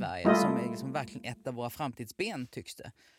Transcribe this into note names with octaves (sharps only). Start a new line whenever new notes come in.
G3 A3 A#3 E4 F4 D#5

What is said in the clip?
Sverige som är liksom verkligen ett av våra framtidsben tycks det.